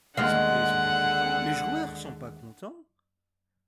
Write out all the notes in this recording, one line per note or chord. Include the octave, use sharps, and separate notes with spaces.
D#2 D3 G#3 F5 F#5